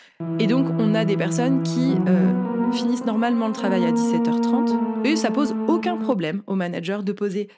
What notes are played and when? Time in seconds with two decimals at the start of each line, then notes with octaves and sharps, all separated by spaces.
0.20 E3
1.89 F#3
2.07 F#3
2.26 B3
2.45 A#3
2.64 B3
3.01 C4
3.57 A#3
4.70 A3
5.84 A3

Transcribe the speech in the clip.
Et donc, on a des personnes qui euh, finissent normalement le travail à 17h30, Et ça pose aucun problème au manager de poser